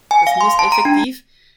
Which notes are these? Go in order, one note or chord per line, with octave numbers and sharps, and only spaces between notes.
G#5
F5
C6
A5
A#5
D4